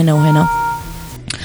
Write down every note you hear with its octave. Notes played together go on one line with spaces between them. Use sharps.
A#4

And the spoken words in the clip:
هنا وهنا. آه